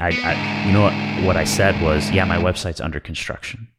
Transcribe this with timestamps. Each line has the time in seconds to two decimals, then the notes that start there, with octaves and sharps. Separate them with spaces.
0.11 B3
0.29 G#2 D3